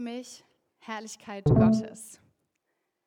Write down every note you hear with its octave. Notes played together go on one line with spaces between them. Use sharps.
D3
B2
A3